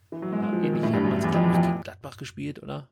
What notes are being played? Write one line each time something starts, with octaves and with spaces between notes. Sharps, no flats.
E3
F#3
G#3
G#3
F3
D#3
A#2
A2
G2
F#2
E2
F2
E2
F2